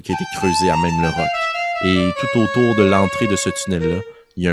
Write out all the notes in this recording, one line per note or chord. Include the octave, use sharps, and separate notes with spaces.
A5
G5
A5
A#5
A5
G5
F5
E5
F5
E5
D5
C#5
C#5
A#4